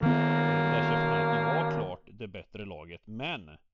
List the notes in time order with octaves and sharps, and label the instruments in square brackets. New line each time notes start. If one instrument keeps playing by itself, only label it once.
[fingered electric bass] D#3 B3 [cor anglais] A#3